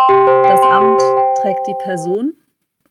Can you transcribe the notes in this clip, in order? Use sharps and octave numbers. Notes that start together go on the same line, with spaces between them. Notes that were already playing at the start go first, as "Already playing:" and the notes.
Already playing: G5 C6
G4
C5
G5
C6
G4
C5
G5